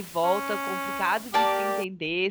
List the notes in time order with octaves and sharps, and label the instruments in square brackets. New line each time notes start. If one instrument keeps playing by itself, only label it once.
[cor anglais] C#4
[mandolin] A#3 D5 A5 [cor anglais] G4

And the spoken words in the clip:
e volta, complicado de se entender.